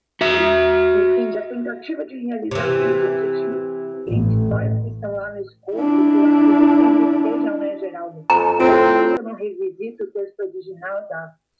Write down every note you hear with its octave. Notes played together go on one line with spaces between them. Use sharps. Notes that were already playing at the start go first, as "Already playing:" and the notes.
F#4 E5
C3 E3
A1
D4 E4
F2 A#5
A2 C4 F4 D7